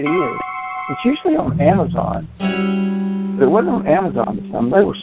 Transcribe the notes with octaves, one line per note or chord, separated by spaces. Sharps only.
F#5 C6 C#6 E6 C7 C#7
D2 A#2 D#3 F3
G3 C#4 E4 F#4 C#5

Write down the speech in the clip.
is. It's usually on Amazon, but it wasn't on Amazon this time. They were